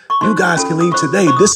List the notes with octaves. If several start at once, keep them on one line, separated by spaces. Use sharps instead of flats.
C#6
D#4 F#4 C5 C6
C#4 F4 A4
D#6
F4 C5 C#6
F4 C5 C#6
D#6